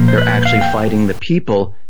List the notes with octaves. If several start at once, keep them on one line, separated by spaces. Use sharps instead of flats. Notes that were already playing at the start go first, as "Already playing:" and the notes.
Already playing: A#2 F3 A#3
C5
B4
F5
G5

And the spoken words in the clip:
They're actually fighting the people